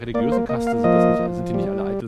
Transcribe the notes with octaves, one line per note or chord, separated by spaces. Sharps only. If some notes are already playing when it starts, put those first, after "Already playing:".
A#3 D5
C5
A#3 D#5
F5
F3 D#5
F3
G3